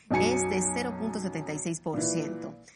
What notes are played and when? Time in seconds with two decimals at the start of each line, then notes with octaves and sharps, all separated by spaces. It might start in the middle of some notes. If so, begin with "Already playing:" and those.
0.11 B1 F#2 F#3 G#5 C#7
1.93 A#2 E3